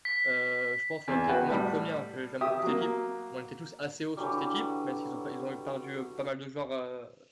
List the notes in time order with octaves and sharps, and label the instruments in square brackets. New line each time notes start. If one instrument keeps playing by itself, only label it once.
[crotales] B6
[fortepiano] E2
F#4 B4 G5
A2 G3
G4 E5 D#6
F#3 A#3
[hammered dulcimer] D3 E3 F#3 G3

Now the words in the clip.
je pense qu'on était, moi le premier, hein, que j'aime beaucoup cette équipe, on était tous assez haut sur cette équipe, même s'ils ont, ils ont perdu euh, pas mal de joueurs euh,